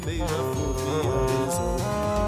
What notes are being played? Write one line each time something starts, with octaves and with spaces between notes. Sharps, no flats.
F3
D#3
C3
C3
C3
C3
D#3
A#2
C3
F3
F3
G#3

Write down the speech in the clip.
beija-flor me avisou.